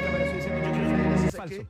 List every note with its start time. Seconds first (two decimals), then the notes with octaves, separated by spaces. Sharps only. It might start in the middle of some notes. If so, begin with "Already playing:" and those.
Already playing: D#2 C#3 F#3 C#5
0.42 D#2 D#3 F#3